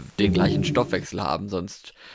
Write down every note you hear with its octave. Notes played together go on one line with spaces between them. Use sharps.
G3
F2
F3
D3